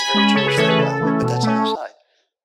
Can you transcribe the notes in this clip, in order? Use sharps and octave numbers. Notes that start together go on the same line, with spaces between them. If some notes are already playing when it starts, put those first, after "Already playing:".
Already playing: G#5 B5
G#3 C#4
C#3 A4 C#5
G#4 B4
E3 A3 C#4 A4 C#5
G#4 B4
C#3 A4
E3 A3 C#4
B2
A3 C#4